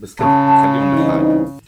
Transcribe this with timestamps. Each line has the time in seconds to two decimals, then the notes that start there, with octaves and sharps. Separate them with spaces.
0.20 C#3 A5
0.93 C2 E3 D#4